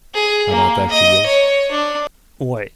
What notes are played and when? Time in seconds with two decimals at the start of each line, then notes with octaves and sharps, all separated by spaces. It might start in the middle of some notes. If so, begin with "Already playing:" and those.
0.14 G#4
0.51 A#3
0.90 D#5
1.26 C#5
1.71 D4